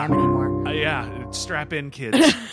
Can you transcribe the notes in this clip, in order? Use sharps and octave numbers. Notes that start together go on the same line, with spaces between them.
C2 G2 F4 C#5 C6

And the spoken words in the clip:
I am anymore. Uh, yeah, strap in, kids.